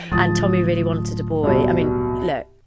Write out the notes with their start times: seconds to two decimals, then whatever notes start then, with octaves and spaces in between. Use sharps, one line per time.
0.12 D1 F3 D#6 A6
1.43 C2 B2